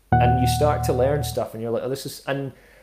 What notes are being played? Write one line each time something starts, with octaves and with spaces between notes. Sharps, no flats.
D#2 A#2 F#5